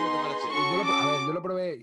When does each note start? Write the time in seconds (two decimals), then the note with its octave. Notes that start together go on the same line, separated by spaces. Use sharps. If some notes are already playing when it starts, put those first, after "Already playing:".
Already playing: B3 D#4 G#4 C6
0.50 C#4 F#4 A4 C#6
0.85 D6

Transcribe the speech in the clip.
¿Qué te pareció? Sí, yo lo, a ver, yo lo probé.